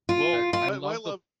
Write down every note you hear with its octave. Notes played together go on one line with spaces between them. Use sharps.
F4
F4